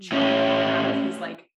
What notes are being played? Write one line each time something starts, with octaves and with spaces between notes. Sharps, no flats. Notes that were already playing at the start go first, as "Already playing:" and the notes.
A2 C#4